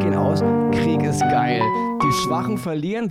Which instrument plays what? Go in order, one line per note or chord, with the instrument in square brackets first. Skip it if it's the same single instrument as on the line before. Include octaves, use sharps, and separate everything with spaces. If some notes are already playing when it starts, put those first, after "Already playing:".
Already playing: [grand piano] G2
D3
A#3
G2
D3
B2 F#5
F#3
B5
A#3
F#3 C#6
B2